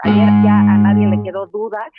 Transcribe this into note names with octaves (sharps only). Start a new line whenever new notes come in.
G#2 G#3 G#4